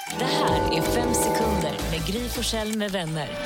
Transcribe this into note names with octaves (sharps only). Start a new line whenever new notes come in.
D#2 E3 G#3 D4 F#5